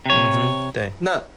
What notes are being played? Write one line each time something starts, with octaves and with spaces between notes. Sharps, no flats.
C3 C#5